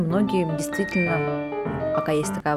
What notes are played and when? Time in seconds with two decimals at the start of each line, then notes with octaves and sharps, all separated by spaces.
0.10 C3
0.27 A5
0.49 D4
0.73 A#6
0.92 D7
1.06 D3
1.27 D4
1.52 G#4
1.65 F1
1.80 D#4
1.95 D6
2.23 G2